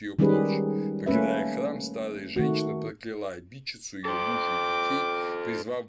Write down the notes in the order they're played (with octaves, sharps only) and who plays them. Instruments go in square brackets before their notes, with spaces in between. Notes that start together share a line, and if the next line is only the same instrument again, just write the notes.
[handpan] D#3 G3 G#3 C#4 G#4 B4
A3 A#3 C#4 B4 E5
D#3 A3 F#4
[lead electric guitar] A4 C5 [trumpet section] G5 D6